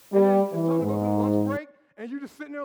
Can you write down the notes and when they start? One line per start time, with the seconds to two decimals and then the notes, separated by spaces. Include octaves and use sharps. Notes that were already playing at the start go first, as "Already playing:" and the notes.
0.13 G3
0.53 E3
0.82 G#2